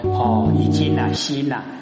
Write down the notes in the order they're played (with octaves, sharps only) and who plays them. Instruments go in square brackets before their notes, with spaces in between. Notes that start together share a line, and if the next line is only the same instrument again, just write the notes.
[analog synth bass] G2 [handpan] F#4
[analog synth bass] G2 [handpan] A3
[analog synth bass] G2 [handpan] D#3
[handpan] D4
F#4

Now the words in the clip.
哦，已经啊，心呐，